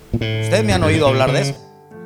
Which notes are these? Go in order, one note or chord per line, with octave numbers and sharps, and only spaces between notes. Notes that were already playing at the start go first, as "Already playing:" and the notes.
A#2
A2
F2
G2
A2
A#2
C#3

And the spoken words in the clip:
Ustedes me han oído hablar de eso.